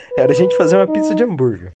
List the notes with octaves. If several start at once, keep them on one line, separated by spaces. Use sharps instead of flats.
B4
D#4